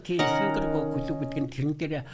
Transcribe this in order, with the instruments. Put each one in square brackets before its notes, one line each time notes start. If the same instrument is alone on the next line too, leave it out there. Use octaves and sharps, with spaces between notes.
[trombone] D#3 [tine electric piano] C#4 D#5 [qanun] A#4 F#5